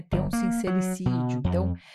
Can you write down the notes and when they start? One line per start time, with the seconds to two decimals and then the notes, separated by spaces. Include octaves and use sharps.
0.12 G1
0.33 A#3
0.67 F#3
1.06 B2
1.44 F2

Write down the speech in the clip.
Ter um sincericídio. Então,